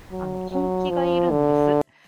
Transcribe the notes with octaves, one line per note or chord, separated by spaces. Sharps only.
F#3
F#3
F3
D3